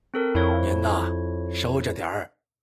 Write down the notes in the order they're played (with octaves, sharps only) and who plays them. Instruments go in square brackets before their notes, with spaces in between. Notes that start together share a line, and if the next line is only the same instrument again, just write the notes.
[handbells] C4 A4 A#4
[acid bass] F2 [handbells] E4 C#5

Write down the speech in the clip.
：“您呐，收着点儿，